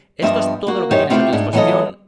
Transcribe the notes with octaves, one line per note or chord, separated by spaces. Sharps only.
G2 F3 B3 D#5 E5
A#3 F#4
F#2 D#4 G4 C5 C#5
A3 B3 C4 E4 F4 G4
G#2 G#3 D4
E3 F#3 B3 F4 A4 D#5